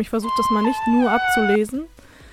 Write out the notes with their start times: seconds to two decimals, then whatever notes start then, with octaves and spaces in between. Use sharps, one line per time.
0.25 C6
0.64 A5
1.04 F#5